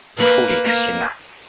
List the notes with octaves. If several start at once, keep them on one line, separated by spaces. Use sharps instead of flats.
A#3 B4
A#3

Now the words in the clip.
处理之心呐，